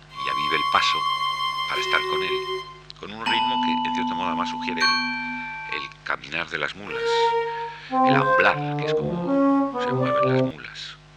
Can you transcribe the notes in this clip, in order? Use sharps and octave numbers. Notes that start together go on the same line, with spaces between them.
C6 C#6
F#4
B3 A5 A#5 F#7
C#6 G6 D7
A#4
C4
C#3
C5
D3
D#3
D2
F3
C#4
B3
C3
D5
C3